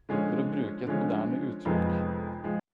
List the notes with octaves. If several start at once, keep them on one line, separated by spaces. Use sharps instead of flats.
D3 F3 G#3 C#4
D3 F3 G#3 C#4
F1 F2 F3 G#3 B3
F3 G#3